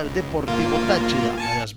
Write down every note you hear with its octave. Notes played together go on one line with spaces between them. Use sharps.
C#2
G1 A#3 F4
G#5 A5 C#7